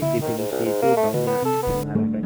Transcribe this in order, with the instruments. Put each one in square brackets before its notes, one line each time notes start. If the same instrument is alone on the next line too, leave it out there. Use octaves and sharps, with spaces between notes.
[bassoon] E4
D#3
G#2
C2
G#2
A#3
A3
B2
B3
A4
B3